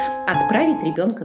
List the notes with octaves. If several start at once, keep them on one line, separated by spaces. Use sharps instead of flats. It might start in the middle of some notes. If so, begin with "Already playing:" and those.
Already playing: C4 G#5
D3 G#5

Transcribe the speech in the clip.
отправить ребенка